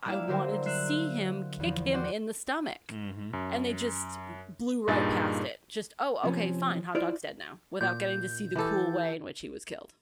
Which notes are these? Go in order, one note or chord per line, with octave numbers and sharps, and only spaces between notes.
G3 A#3 D4 E4 E5 F5
D3 F#3 C4 G4 A#4 C5
E5 C6 F#6 C7
E2 F3
F#4 D5 F#5 G5 C6
F#2
G2 A#2 D#4 G#4 A6
C3 F3 C#4
E4 F4 C5 D5
A#2 G6
E3 G4 A4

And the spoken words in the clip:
I wanted to see him kick him in the stomach. Mm-hmm. And they just blew right past it. Just, oh, okay, fine, Hot Dog's dead now, without getting to see the cool way in which he was killed.